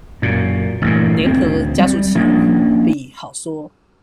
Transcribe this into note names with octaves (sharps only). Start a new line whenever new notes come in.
F#2 A#2
A1 G2 A#2
D2 C4
G3
F3 A#3 C#4 D4